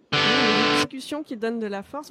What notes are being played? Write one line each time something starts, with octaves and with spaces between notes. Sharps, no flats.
D3 B3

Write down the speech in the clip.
Mmh, des discussions qui donnent de la force.